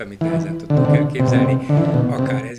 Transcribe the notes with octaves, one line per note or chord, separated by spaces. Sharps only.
E3
D3
C3
D3
C3
B2
C3
D3
E3
D3
B2
C3